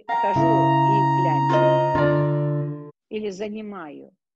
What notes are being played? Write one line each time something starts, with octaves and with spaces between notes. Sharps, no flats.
F5 G5 A#5
C#3 E4
F4 C5 D#5
D3 F4 D5